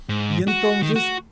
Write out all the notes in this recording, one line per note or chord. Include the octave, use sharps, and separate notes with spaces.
G#2
F#4
D#3
F#4